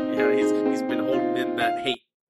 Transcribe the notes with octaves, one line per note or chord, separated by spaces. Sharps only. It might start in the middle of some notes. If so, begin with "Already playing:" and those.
Already playing: C4 D#4
G#4
D#4
C4
D#4
F4
F5